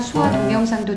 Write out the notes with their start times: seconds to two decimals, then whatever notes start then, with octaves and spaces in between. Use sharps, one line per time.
0.15 D#3
0.24 G#2
0.32 C3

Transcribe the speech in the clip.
수화 동영상도